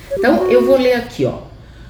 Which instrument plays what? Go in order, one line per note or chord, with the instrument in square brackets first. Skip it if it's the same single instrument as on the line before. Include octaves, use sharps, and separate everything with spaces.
[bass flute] C#5
G4
A#3
A3
F#4